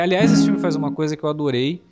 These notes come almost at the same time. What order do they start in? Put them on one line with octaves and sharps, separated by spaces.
E3 C#4 G#3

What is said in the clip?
Aliás, esse filme faz uma coisa que eu adorei.